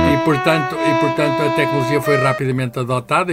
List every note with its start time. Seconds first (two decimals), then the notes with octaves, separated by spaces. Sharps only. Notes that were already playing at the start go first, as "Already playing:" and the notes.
Already playing: E4
0.32 F#4
0.75 E4
1.19 E4
2.05 D#5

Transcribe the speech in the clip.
E, portanto, e, portanto, a tecnologia foi rapidamente adotada.